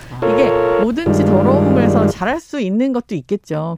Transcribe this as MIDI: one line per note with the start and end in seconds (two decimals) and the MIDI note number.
0.22 0.83 65
0.22 0.83 69
0.22 0.83 70
0.22 0.83 73
1.06 2.10 43
1.06 2.10 51
1.06 2.10 55
1.06 2.10 56
1.06 2.10 62
1.06 2.10 65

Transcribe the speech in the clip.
아. 이게 뭐든지 더러운 물에서 자랄 수 있는 것도 있겠죠.